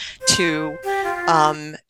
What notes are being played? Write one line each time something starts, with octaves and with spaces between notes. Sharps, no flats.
C5
G4
F4